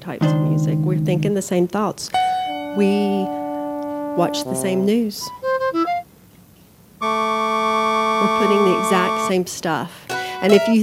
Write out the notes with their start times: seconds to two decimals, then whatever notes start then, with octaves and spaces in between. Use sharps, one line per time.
0.21 C#2 D#3 D4 C5
2.14 F#5
2.48 D4
4.45 C3
5.21 B5
5.42 C5
5.59 C5
5.73 E4
5.86 F5
7.01 A3 C#6 D6
10.09 F#4 A#4 B4
10.49 A#4 C5 E5